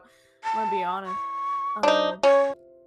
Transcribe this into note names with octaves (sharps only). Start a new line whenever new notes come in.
A5
C#6
D4 D#4 C5
C#4 C#5